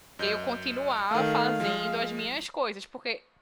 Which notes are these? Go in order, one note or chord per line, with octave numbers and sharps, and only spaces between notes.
F#2 D#5 G6
D#3 A3 F5
F3 G#3